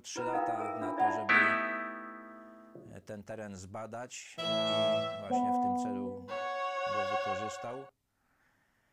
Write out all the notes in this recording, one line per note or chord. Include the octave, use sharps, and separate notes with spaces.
E4 F4 B4 A#5
D#4 E4 A#4 F5 G5 D#6
A4 A#4 E5
D4 F4
E4 D5 E5 F#5 A5 B5
A3 B3 D#4 E4 G4
A2 E3 E5
B3
C#5 F#5